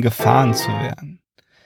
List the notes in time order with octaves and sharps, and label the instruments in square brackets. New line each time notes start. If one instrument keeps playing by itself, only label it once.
[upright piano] E3 A4 [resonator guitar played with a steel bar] F#4 C5 E5 [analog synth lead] G4
[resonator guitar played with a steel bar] G3 G#4 E5
C4 F#4
[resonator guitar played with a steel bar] A#2 F3 F4 [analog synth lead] A#5
[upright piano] G#4